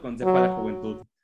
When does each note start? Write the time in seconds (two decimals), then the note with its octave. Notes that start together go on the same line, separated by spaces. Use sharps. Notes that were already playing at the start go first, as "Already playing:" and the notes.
0.24 F#3